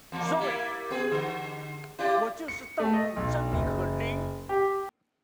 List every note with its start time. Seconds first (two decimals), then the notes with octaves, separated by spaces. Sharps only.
0.12 E2 A#3
0.40 G3 A#3 E4
0.90 B3 G#4
1.11 D3
1.99 E4 G4 D5
2.48 C#7
2.80 A3
2.93 D#5
3.16 B1
3.52 F#1
4.49 G4